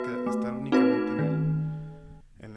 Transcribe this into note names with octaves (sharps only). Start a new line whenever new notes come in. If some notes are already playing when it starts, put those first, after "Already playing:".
Already playing: B3 F#4 B4
A3
C4 D#4 F#4 B4
D#3